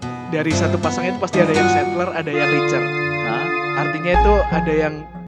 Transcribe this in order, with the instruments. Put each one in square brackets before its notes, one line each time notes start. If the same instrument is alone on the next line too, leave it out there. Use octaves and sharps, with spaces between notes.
[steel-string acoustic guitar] B2
G2 C3 F3 C4 D4
B3
D#3 F3 G3 G#3 C4 D#4
G2 F#3 F4 F#4 F#5 G#5
[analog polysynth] D3 F4 D#6 A6 C7 D#7
[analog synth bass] A#1 [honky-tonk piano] G#4 G#5
[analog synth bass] F3